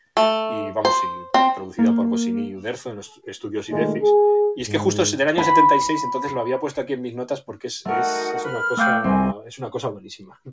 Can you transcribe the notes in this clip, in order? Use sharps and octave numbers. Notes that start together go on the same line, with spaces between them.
A3
C5
C4
A#3
A#2 D#3 G#3 A3
G#4
G#2
B5
A3 D#4 F#4 A#4 F#5
B4 F6
A3 F5 G5 D6 E6
C2 C4 G#5